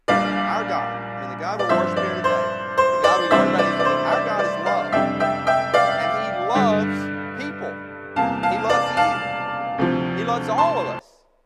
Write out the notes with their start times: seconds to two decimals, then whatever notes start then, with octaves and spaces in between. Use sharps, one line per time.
0.08 A#1 A#2 G3 D4 D5 F5
1.59 D5
1.69 G2 F3 C4 C5 E5
1.96 D5
2.24 C5
2.78 C5
3.04 D5
3.31 D2 C3 E3 G3 D4 C5 E5
3.59 D5
3.79 D5
3.85 C5
4.08 E5
4.12 D5
4.39 D5
4.66 D5 F5
4.92 F2 C3 G3 D4 E5 G5
5.20 E5 G5
5.47 E5 G5
5.74 D5 F5
6.54 G2 D3 G3
8.16 E2 C3 G3 A#3 F5 A5
8.43 F5 A5
8.69 D5 F5
8.97 F5 A5
9.78 D2 C3 F3
10.58 A5 C6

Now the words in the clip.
Our God, I mean the God we're worshiping here today, the God we learn about is the, our God is love. And he loves people. He loves you. He loves all of us.